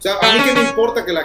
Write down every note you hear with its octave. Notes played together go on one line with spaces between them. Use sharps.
A3
C#4
C#4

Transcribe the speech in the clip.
sea, a mí que me importa que la